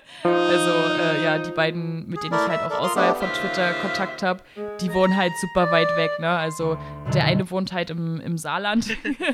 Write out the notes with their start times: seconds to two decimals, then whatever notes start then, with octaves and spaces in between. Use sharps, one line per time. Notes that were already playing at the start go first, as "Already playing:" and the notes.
0.25 F3 D#4
2.16 G#4
2.32 A3 E4 A#4 D5
2.49 E5
2.70 A4 A#4 D5
2.83 F4 A#4 C6 D#6 F6
2.96 A3 B3 D4 G4
3.21 D#2 C#3 F4 C5 E5
4.57 G#3
4.91 A#5
5.60 D5
6.39 C6
6.60 D2
7.05 F#2 B2 D3 D#3 F#3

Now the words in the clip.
also äh, ja, die beiden, mit denen ich halt auch außerhalb von Twitter Kontakt habe, die wohnen halt super weit weg. Ne? Also der eine wohnt halt im, im Saarland